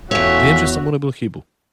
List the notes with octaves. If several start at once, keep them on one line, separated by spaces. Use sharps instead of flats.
E2 A2 C#4 F4 F#4 C#5 E5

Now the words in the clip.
Viem, že som urobil chybu